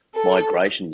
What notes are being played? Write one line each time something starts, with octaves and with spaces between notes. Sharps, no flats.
A4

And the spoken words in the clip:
migration.